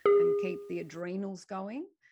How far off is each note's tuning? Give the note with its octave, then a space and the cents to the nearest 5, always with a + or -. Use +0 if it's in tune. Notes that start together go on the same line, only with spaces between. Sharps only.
G#4 -35